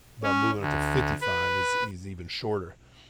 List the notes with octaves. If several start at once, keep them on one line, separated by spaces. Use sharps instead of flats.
C#4
D2
B4